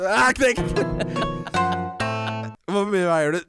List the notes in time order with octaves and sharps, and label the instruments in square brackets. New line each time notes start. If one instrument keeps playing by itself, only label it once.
[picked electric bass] B2 D#3 F3
[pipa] E4
C#5
[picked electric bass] F#2 F3 [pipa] C5 F#5
[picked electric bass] A2 [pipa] A3 C4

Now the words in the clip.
Det er knekt! Hvor mye veier du?